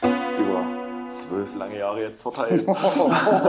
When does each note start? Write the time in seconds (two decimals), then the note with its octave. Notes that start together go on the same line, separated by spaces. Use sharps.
0.02 B3 C#4 F4